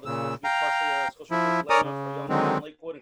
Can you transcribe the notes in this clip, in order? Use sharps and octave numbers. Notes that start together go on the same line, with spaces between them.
A#2 C#3 E6
F5 G5 A#5
F3 E4
A#4 C#5 D5 G#5 A#5 D#6
C#3
D3 D#3 F#3 G#3 C4